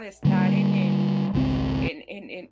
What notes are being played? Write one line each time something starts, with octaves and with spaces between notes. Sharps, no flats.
D3 G3 A#3
G#1 C#2 D3 C4